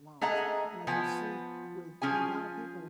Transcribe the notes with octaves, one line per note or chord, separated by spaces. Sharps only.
A3 G#4 D#5 F#5 A#5
F3 B3 G#5
F3 C#4 G#4 G#5